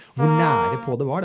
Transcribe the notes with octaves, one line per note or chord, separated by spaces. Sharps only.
A#3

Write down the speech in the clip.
Hvor nære på det var.